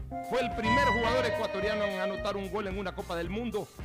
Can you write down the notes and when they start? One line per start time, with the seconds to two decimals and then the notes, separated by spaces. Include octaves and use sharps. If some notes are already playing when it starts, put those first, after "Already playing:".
0.12 C4 F5
0.65 B1 G#2 D5 B5
1.04 B3 D#4
1.44 D#5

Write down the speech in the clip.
Fue el primer jugador ecuatoriano en anotar un gol en una Copa del Mundo